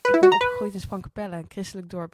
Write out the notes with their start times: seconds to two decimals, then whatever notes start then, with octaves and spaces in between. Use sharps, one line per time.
0.05 B4
0.14 E4
0.23 F#4
0.32 A#5
0.41 B4